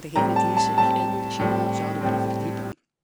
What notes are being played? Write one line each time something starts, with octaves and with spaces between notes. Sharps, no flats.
A2 G3 C4 A#5
A5
A5
A2 G3 C4 A5
A2 G3 C4
A2 G3 C4